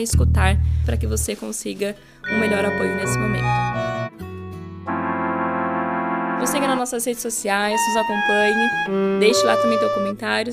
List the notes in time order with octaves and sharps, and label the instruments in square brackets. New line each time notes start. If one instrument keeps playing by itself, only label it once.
[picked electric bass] D#1
[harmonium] F#2 C#3 G3 [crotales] F#6 A#6 D7
[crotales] A#6
[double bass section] B1 B2 [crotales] C#6 F#6
[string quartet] G#5 D#6
[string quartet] A#2 E5 F#5 [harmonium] D5
[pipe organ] F3 A3 C4 C#4 E4 F4
[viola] A#5
G#5
G3
D5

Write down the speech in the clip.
escutar para que você consiga um melhor apoio nesse momento. Nos siga nas nossas redes sociais, nos acompanhe, deixe lá também teu comentário